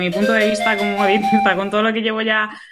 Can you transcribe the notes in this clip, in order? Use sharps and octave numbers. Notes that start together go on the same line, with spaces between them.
D#5
C5
D#5
F5
F5
G5
G5